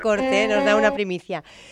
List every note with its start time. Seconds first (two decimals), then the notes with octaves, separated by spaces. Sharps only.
0.16 C4
0.54 C#4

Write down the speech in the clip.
corte, ¿eh? nos da una primicia.